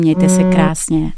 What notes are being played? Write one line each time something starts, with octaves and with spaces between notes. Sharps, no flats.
F#3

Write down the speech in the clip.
Mějte se krásně.